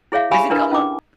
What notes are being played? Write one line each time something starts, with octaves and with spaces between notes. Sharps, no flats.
E4 G#4 C#5 E5 F5
G4 F5 G#5 B5 D#6
D4 E4 A#4 B4
C#4 D6